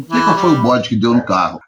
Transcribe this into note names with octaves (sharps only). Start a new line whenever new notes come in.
E3
A3
G3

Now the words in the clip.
Não sei qual foi o bode que deu no carro.